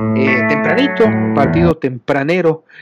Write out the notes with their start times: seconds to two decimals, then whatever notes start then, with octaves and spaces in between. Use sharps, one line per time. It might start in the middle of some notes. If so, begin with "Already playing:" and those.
Already playing: A2
0.27 A3
0.66 F#3
1.05 A2
1.44 E2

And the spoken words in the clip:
Eh, tempranito, partido tempranero